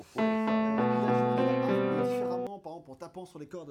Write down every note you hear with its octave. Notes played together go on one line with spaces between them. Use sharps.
A3
A3
B2
B2
C4
G3
B3